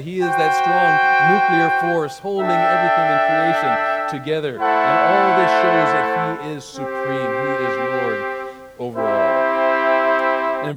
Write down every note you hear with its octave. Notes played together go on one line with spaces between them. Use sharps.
F#4 C5 G5
D4 A4 E5 G5
A3 E4 A4 C5 F#5
C4 G4 C5
C4 E4 G4 C5 E5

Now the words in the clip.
He is that strong nuclear force holding everything in creation together. And all this shows that he is supreme. He is Lord over all. And in